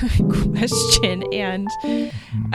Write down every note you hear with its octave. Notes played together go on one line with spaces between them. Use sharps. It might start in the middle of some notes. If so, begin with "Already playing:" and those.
C#3 E3 G3 G#3 B3
F#2 B2 A4 A#4 D6
G4 B4
A5
A#3 D4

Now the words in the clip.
question, and Mhm.